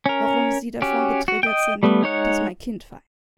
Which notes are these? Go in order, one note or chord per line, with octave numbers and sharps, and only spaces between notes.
C#4 A#4
C#4 F#4 G4
F#4
D#5 G5
G3 A3 B3
G#3 D#4 C#5 F#5